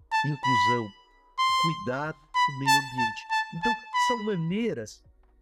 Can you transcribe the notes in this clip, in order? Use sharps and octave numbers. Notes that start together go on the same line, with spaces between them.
A5
B5
C6
B5
A5
A5
A5
A5
B5